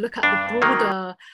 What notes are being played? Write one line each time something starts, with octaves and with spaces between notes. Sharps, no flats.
G2 D4
D#3 F#3 A#3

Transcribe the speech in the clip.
look at the broader,